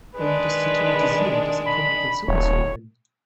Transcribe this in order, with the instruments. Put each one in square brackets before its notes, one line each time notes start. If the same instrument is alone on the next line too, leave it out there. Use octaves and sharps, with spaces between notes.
[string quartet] D#3 G#3 D4 [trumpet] B4
[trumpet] B5
[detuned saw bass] D#1 [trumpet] C#5